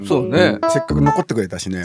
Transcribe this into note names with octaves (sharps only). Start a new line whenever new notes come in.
F#3
G#2
E4
D2
A4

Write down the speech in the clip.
そうね。せっかく残ってくれたしね。